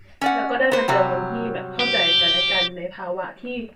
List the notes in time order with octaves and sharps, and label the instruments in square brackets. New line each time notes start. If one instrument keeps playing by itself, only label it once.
[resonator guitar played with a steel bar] C#4 D5 F#5
B3 C5
C3 F#3 G3
[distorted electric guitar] G4